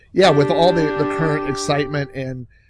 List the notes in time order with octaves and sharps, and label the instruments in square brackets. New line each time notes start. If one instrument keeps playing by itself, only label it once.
[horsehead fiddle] D4 [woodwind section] G4